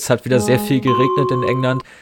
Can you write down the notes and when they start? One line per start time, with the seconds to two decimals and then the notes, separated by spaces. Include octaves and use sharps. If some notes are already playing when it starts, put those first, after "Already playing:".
0.29 G#3
0.87 F#4 C6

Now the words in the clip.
Es hat wieder sehr viel geregnet in England.